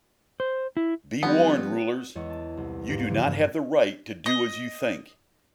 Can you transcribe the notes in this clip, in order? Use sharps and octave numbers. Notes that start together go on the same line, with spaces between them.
C5
E4
F3 G3 B3 C4
E2 G#3 C#5 D#5
A5
C2
G#2 A#3 G4
C#3 E3 F3 G4
A1 G2 D4 A#4 G#5
D#5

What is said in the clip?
Be warned, rulers. You do not have the right to do as you think.